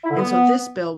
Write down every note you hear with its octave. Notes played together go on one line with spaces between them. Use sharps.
E4
D3
B3